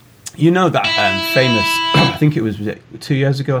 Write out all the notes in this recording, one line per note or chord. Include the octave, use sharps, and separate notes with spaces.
E4 E5